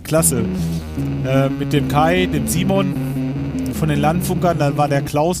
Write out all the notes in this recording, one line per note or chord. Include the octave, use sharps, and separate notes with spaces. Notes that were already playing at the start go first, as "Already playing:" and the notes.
D#2 E3
F#3
D#2 E3
C#3 C#4
C4
C#3
C#4
D#2 C4
C4
D#2 C4
A3
C#3 C4
C#4
C#3 C4
C4
D#2 C#4
C4
D#2 G#3
G#3
C#3 F#3
D#3
E3
C#3
D#3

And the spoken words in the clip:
klasse. Äh, mit dem Kai, dem Simon von den Landfunkern. Da war der Klaus